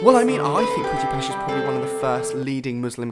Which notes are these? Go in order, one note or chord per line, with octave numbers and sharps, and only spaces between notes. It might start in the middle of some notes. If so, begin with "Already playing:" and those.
Already playing: A4
E2
D3
F#3
C4 B4
A4
E2 G4
C3
C3
G3
C4 A4
C3
C3
E2
E2